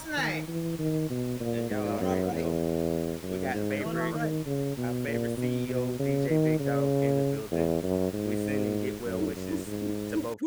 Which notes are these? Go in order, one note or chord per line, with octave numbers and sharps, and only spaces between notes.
D#3
E3
D#3
B2
A#2
G#2
F#2
E2
F#2
G#2
E3
D#3
C#3
B2
A#2
B2
B2
C#3
D#3
C#3
E2
F#2
G#2
F#2
F#2
G#2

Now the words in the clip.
tonight? And y'all Doing already right. know. We got Yeah, favorite right. our favorite CEO, DJ Big Dog, in the building. We sending get well wishes to both